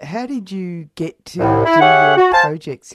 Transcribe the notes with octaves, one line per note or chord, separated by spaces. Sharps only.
C2 A2
E4
G4 G#4 C#5 E5 F#5
F#4
C5 F5 G#5 A5